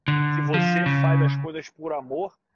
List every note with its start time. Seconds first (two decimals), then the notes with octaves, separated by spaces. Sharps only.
0.08 D3
0.54 F3
0.86 C#3